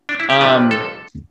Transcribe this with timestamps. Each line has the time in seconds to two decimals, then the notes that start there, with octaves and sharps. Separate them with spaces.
0.09 D4
0.20 E4
0.30 G4
0.41 G1 F2 C3 G3 B3 B4
0.71 A4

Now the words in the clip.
Um